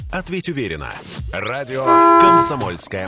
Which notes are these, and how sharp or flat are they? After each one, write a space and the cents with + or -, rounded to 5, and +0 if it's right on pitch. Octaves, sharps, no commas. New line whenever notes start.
E4 +40 G#4 -35